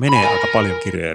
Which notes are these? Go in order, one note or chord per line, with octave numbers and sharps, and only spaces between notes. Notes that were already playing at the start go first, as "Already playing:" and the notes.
B5
G#5
A#4